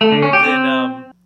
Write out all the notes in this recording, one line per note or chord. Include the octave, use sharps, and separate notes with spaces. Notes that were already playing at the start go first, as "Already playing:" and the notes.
A3
D3
C#4
G4
C4